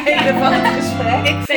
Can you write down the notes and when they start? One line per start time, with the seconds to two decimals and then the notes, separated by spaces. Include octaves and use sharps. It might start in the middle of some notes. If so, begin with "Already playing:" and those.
0.12 A#2 F3 A3 C4 F#5
0.50 E5
0.86 G2 E3 G3 F5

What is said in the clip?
einde van het gesprek. Ik voel